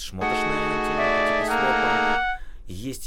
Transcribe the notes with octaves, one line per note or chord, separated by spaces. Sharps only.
A3 D#4 F#4 G#4 F#5
D5 E5
A#3 F#5 A#5